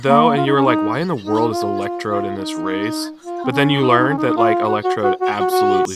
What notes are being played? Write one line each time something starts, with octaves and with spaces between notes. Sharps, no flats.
A#3
F4
D#4
C#4
D#4
D#4
F4
F4
D#4
F4
C4
C#4
D#4
F4
D#4
C#4
D#4
D#4
F4
F#4
F#4
F#4
F#4
F#4
F#4